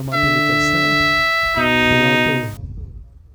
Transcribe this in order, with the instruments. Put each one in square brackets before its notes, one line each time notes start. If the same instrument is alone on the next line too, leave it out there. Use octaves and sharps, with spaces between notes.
[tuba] D3 [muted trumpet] E5
[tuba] B2 [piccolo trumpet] D#4